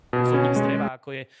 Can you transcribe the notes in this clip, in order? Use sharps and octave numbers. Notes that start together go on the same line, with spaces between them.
B2
C#4
G#3